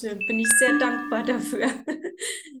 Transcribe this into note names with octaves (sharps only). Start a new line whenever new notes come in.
E7
G#6
D4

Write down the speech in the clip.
schön. Bin ich sehr dankbar dafür.